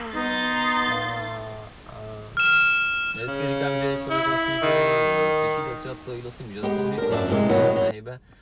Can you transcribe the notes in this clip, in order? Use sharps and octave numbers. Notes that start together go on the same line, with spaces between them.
B3 D#4 C6 A6
F6 E7
C#3
E4
D#3
G#3 B3 G4
D4 A#4
F#2 D5 E5
C3 E3 G#3
B2 D#3 F#3 G3 B3 E4
F#3